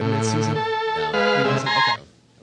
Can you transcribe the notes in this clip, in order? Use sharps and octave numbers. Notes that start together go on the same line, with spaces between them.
A2
A4
G#3 B4 F5
C3 G#3 E5
G#5 A#5 C6